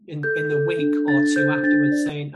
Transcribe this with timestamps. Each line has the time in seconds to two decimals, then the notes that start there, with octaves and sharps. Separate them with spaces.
0.23 A4 G6
0.52 A4
0.79 D4
1.08 D4 A6
1.36 C5 G6
1.63 D4 A6
1.92 D5